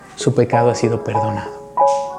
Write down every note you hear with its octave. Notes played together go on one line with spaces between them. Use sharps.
G#4
C#5 G#5 B5
G#4
C#5 G#5 B5
G#4
C#5 G#5 B5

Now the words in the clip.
su pecado ha sido perdonado.